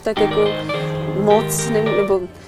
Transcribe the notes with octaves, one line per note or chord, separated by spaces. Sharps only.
G#2 D#3 D#4 G4
A#4 D5
C5 D#5
D5
F2 D#3 G#4 C5
G#2 D#3 G4 A#4
G4 A#4
D#3 A#4 D5